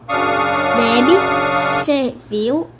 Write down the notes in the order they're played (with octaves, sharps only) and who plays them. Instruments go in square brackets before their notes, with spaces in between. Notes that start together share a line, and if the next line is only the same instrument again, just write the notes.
[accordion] F#2 C#3 D4 F5 C#6 D#6